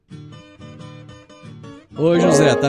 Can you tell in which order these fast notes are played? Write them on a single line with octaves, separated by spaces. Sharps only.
C4 A#3 C#5 D#5 G#4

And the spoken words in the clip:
Oi, José, tá